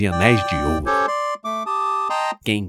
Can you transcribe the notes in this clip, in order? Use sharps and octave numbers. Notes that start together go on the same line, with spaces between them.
D5 G5
C#4 G4 A4 C5 C#5
D5 C6
A3 D6
G4 A5 D#6
D#5 G5 A5 A#5 C6 D#6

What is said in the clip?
e anéis de ouro. Quem